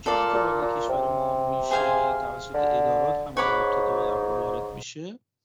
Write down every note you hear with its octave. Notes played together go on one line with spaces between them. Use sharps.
A#2 A4 D5 F5
A#2
A#2
C3
G#4 C5 F5 G#5
D3
G#2 C#5 F#5 B5 D6